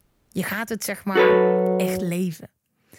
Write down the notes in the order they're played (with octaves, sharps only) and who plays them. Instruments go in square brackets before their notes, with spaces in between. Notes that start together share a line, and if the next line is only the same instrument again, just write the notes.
[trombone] F#3 [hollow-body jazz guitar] F#4 A4 B4